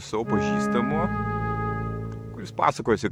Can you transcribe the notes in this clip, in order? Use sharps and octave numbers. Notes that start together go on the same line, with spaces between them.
C#3 G#3 G#4
A1